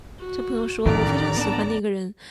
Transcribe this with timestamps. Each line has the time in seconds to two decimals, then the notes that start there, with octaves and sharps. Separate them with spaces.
0.19 F#4
0.86 A1 F2 D#3 C#4 G4 D5 A#5
1.37 B3 D4 A5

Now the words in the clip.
这朋友说，我非常喜欢的一个人，